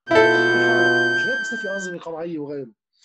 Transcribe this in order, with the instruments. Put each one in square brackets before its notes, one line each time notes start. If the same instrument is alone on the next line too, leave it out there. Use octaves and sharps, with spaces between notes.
[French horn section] B2 F4 [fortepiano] E4 A4 [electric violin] G6